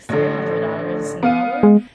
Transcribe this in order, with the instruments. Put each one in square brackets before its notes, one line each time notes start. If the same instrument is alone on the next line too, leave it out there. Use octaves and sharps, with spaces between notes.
[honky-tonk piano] A1 D3
B3 F5 D#7
[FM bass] G#3